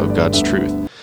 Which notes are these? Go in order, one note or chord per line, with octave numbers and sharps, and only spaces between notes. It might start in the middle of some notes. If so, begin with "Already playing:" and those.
Already playing: G1 G2 D3 A3 B4
D5
D2 D3 G3 B3 E5